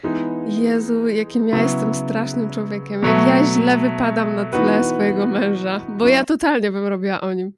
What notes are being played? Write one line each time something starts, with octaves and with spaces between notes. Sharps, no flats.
E3 G#3 B3 D#4 G#4
C#3 F#3 B3 E4
B2 F#3 A3
E3 B3 D#4 F#4 B4
F#3 C#4 E4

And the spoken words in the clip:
Jezu, jakim ja jestem strasznym człowiekiem. Jak ja źle wypadam na tle swojego męża, bo ja totalnie bym robiła o nim.